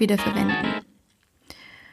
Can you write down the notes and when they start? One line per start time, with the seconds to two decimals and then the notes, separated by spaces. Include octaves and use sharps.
0.18 D#4 G#4 A#4 C#5 D#5
0.33 G3 C4
0.49 D#3 F#4 G#4 C#5 A5
0.63 A3 D#4 E4 G#4 A#4 C5